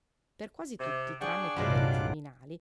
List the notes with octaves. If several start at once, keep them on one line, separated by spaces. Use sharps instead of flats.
C3
D4 G#4 D5 F#5 G5 C#6
C2 G2 A#2 F#3 G#3 F4 F#5 D6